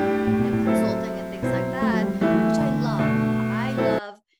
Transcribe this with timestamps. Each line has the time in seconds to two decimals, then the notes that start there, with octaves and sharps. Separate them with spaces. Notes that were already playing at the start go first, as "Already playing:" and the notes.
Already playing: A2 G3 D4 G4
0.27 A2
0.40 B2
0.53 A2
0.65 F#3 C4 E4 A4
1.43 B2 F#3 C4 E4
1.82 A3
1.94 F#3
2.02 G3
2.21 E3 G3 A3 E4
2.34 F#3
2.61 D3
2.99 B2 A3 D4
3.77 F#3 C4 E4 A4